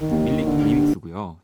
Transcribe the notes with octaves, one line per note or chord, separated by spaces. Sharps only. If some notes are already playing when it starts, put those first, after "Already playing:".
Already playing: D#3
D#2
D3